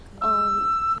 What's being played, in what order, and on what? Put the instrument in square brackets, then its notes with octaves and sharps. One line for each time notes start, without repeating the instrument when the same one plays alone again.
[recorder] E6